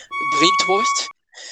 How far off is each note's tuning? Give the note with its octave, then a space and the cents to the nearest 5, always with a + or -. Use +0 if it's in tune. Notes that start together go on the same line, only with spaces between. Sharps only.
C#6 +15